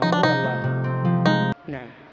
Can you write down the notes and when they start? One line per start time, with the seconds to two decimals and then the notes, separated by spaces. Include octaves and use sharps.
0.02 F3 D#4
0.12 D4
0.23 C3 D#4
0.43 A3
0.64 C3
0.84 C4
1.05 F3
1.26 G#3 D#4